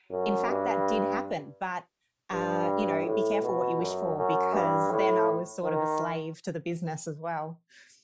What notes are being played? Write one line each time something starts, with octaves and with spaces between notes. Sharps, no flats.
F#2
G2
G2
A2
B2
F#2
F#2
G2
A2
D#3